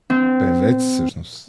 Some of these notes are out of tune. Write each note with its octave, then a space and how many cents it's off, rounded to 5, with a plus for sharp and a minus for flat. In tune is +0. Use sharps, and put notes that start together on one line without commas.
C4 -25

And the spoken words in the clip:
певец всъщност.